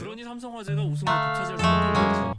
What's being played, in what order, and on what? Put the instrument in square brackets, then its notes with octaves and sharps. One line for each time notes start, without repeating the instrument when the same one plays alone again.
[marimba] D3
[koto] A3 [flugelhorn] F5 [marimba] A#5 C6 F#6
[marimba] F2 F3 [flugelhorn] G#3 [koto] A3 A4
[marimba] G3 F#4 [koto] A#3 C#4